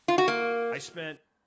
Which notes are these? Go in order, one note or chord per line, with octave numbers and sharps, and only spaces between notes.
F4
F#4
A#3